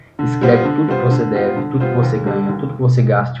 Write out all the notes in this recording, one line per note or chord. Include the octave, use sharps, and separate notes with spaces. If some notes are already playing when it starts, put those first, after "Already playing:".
D3
G3 B3 F4 C5
D3
G3 B3 F4 C5
D3
G3 B3 F4 C5
D3
G3 B3 F4 C5
D#2
D3 G3 D4
D#2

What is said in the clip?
escreve tudo que você deve, tudo que você ganha, tudo que você gasta.